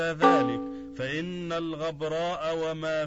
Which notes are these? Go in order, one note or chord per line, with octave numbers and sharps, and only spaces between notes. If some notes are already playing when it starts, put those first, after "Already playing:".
C#4 A4 B4 G5 D6